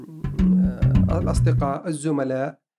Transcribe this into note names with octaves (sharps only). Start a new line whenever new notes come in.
C#3
F#3
D3
C3
F#2
F#2
B1
B2
F3